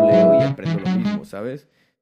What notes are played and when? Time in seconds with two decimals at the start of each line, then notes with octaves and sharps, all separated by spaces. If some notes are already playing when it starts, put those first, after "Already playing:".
Already playing: G#2 G#3 E4 B4 E5
0.13 F#3
0.39 C#3
0.65 E3
0.85 F#3
1.05 G#3